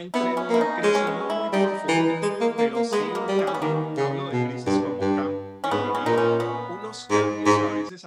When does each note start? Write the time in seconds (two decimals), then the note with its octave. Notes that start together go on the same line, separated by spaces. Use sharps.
0.14 B3 E4
0.37 C#4
0.49 A#3 E4
0.61 D#4
0.83 G#3 C#4
0.95 C#4
1.07 B3
1.30 E4
1.53 G3 D#4
1.88 E3
2.22 G#3
2.41 A#3
2.58 A#3
2.76 A#3
2.92 G#3 B3
3.15 A#3
3.28 G3
3.39 G3
3.47 C#4
3.54 B3
3.61 D#3 A#3
3.97 C#3
4.32 B2
4.66 G2
5.01 G2
5.64 C#4
5.71 G#2 B3
5.95 C#4
6.05 A#2 D#4
6.18 C#4
6.40 B3
7.10 G#2
7.45 G#2